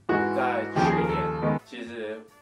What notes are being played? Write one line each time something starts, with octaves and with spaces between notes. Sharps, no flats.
G#2 E3 G#3 F#4
D#2 C#3 F3 G4
G#4
A#4
A4
D#3 G#3 B3